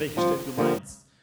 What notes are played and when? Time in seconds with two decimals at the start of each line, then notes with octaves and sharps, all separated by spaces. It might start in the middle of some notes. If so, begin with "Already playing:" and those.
0.16 G2 F3 C4 F4
0.57 D3 F3 A#3 D4 G4